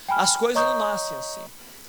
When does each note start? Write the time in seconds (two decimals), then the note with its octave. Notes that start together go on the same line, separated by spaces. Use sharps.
0.09 G5 G#5 B5 F6
0.55 C#5 D#5 A#5 C#6 D#6 G6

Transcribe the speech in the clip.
As coisas não nascem assim.